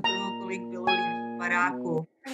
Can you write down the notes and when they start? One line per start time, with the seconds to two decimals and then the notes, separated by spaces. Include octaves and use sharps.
0.04 A#2 A#5
0.87 G#5
1.63 C#3
1.71 B2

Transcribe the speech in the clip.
toho, kolik bylo lidí v baráku.